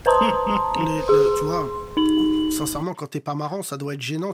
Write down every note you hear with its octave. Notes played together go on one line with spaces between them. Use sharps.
B4 C5 A5 A#5 C6 D#6
G#4 C6
D#4 F#7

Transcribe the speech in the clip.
Les- tu vois, sincèrement, quand t'es pas marrant, ça doit être gênant.